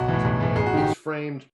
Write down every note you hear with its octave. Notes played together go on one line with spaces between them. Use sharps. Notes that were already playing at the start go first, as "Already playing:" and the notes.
Already playing: B1 F#4
A2 E3
B1
A2 E3
A1 G#4
F#4
D#3 G4